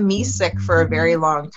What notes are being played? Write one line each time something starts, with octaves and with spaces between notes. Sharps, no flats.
G2 C4
G2
G2
G2
C4
G2 A#3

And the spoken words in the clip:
me sick for a very long